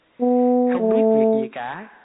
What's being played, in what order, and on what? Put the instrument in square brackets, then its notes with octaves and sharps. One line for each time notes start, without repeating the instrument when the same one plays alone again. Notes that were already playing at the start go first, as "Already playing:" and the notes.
[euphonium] B3
A3